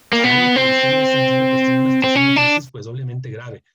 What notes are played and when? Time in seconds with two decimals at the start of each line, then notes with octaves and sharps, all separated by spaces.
0.13 A#3
0.24 B3
0.56 C4
2.04 C4
2.15 C#4
2.36 D4